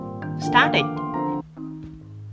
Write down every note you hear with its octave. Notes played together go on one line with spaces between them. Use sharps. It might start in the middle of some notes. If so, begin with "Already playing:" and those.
Already playing: A#2 G3 C4
D3 F3 A#3 G5
F5
D6
C6
D3 F3 C4 A#5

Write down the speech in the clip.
started.